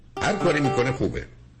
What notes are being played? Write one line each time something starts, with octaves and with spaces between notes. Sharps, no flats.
G4
D3
G4